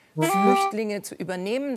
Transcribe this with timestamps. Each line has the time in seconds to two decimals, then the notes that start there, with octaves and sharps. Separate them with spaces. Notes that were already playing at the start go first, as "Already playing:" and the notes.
0.16 D#3
0.22 E4
0.29 G4
0.43 G3